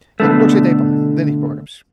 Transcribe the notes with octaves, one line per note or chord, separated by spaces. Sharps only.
B2 D3 A3